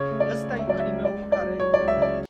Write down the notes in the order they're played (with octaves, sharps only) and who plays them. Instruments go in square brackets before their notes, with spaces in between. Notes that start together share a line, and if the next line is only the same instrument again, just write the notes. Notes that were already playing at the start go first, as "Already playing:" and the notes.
Already playing: [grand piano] C#3 [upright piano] C#5
[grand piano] A3
[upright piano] D5
[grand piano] A3
C#2
[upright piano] E5
[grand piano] F#3 [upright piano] D5
[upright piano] E5
[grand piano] C#2
[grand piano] C#2 [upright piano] D5
[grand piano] C#2
[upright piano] D5
[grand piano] F#3
[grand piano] F#3 [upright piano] C#5
[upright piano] D5
[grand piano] C#2
[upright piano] E5
[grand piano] C#3
[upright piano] D5